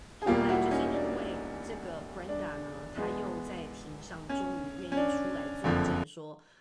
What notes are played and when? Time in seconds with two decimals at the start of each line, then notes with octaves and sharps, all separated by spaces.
0.22 G#4
0.26 E1 E2 B2 G3 A#3 F4 G4
0.49 E4 F#4
0.71 C#4 D#4
0.94 D4
2.29 D4
2.95 E2 B2 G#3 B3
4.29 C#4
4.92 C#4
4.97 D4
5.64 F#1 F2 D3 F3